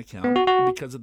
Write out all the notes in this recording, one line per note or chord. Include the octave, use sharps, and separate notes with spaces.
B3
F#4
F#4